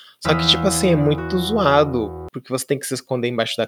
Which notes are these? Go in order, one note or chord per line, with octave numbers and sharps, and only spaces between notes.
E2 C5 F5 D#6 E6 B6
F#4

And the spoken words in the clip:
Só que, tipo assim, é muito zoado, porque você tem que se esconder embaixo da